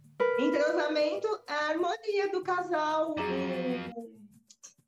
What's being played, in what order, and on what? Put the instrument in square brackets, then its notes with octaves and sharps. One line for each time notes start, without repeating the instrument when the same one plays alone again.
[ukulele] A#4 B4
[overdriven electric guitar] F2 [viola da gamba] F#3 [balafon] G#4 A#5 D6